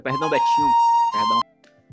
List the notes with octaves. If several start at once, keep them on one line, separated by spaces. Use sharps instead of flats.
C6
G#5
A#5
C6